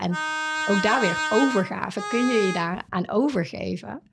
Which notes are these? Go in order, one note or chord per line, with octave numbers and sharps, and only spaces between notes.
D#4
G#4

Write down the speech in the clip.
En ook daar weer overgave. Kun je je daar aan overgeven?